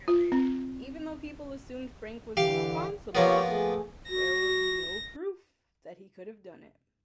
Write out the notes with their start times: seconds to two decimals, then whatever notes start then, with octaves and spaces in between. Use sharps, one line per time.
0.08 F4
0.32 C4
2.37 D3 E3 G4 F5
3.15 F3 A#3 B3 F4 G4 C#5
3.49 A3 G#4
4.10 F#4 A#6